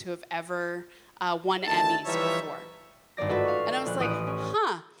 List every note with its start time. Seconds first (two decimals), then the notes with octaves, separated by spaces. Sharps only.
1.65 D2 D#3 E4 A5
2.06 E3 F3 G3 D#4 C#5 E5
3.17 G#1 G2 A#3 D5 A#6
3.29 A3 F4 F#4 A4 B4 E5
3.45 F5 C#6
3.86 A#1 F#6
4.00 A1 A2 D#6 F#6 D7 D#7
4.27 C#4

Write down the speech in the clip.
who have ever uh, won Emmys before. And I was like, huh,